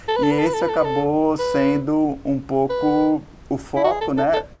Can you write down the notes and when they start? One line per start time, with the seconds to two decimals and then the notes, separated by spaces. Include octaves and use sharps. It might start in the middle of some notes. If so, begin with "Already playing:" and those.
0.08 A4
0.16 B4
0.23 A4
0.31 B4
0.38 A4
0.46 B4
0.53 A4
0.62 B4
0.69 A4
0.77 B4
0.84 A4
1.39 B4
2.70 B4
3.76 E4
3.84 F#4
3.92 G#4
4.01 A4
4.17 A4
4.33 A4